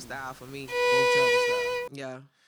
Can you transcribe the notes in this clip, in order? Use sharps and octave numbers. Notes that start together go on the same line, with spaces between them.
B4